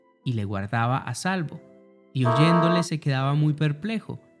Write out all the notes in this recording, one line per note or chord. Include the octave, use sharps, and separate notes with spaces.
A3 A#3 D#4 E4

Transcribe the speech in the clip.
y le guardaba a salvo, y oyéndole se quedaba muy perplejo,